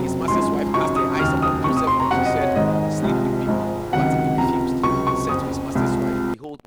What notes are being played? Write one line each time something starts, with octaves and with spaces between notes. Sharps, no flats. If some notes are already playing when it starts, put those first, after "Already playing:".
Already playing: F#1 F2 C3 F#3
G#1 F#2 F3 G#3 C6
G#1 F#2 C#3 F#3 C#6
D#6
F1 D#2 C#3 F#3 F6
D#6
F1 F2 C3 C#6
D#6
C6
A#5
F#1 F2 C3 F#3 F#5
D#5
C#5
G#1 G#2 D#3 G#3 D#5
C2 C3 F3 G#3
G#1 G#2 F3 G#3
C#2 C3 D#3 F#3 F#5
C#2 C3 F3 A#5
C#2 C3 F#3 C#6
C#6
F#1 F2 C#3 D#6
C2 C3 F3 G#3